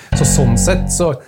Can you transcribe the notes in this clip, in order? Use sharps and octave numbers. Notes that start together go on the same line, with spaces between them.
F#1